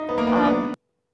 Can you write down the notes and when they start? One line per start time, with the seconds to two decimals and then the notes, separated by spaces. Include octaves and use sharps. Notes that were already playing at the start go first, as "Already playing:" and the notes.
Already playing: D#4
0.09 B3
0.18 A#3
0.27 B3
0.36 D4
0.45 B3